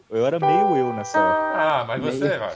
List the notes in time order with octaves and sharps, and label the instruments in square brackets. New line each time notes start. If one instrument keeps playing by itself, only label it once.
[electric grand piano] G4 B4 G5
[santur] D#4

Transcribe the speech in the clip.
Eu era meio eu nessa época. Ah, mas você.